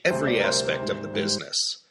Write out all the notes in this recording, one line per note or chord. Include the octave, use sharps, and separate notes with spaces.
D2 C3 G3 C5
D5
A#4
D2 C3 G3 C5
G#2 G3
G#2 G3